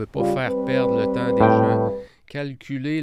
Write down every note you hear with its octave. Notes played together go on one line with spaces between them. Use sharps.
C#3 G3 F4
G3 C4 B4
A2 G5